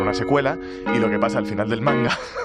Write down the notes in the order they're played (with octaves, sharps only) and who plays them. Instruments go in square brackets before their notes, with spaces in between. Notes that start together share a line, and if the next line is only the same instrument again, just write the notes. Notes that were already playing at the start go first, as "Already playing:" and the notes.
Already playing: [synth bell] C#4 F#4 A#4
G#3 D#4 A#4
A#3 D#4 F#4 A#4